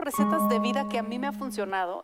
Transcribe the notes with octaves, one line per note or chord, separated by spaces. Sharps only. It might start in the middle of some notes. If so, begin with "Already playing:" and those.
G#3 C#6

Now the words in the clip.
recetas de vida que a mí me ha funcionado.